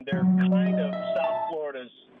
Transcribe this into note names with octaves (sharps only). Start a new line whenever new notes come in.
F#3
D#5
E5
A5